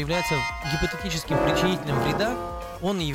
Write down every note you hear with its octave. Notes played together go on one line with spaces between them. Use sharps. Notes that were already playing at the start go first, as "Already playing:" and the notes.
F5 A#5 C6 D#6
F5 G#5 C6 F#6
B4
G#2 C#3 E3 F#3 D4 E4
F2 A#2 C#3 F#3 G#3 A#3
F3